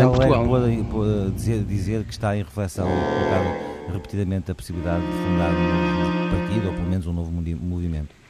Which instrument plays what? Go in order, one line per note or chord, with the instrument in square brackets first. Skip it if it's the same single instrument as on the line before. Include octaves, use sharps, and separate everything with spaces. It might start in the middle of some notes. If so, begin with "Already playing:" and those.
[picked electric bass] A1 D2 G2 A#2
[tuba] E1 [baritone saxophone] D2
[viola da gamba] F3 D4 D#4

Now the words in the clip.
em Portugal. Pode, pode dizer, dizer, que está em reflexão e colocar repetidamente a possibilidade de fundar um novo partido ou pelo menos um novo movimento.